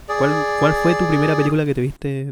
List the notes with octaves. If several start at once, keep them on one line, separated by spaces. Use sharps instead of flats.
G#4 D5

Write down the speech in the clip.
¿Cuál, ¿Cuál fue tu primera película que te viste